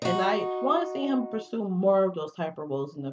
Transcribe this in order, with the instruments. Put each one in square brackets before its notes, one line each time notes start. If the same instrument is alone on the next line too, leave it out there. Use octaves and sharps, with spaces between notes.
[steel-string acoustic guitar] D#4 F#4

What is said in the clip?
And I want to see him pursue more of those type of roles in the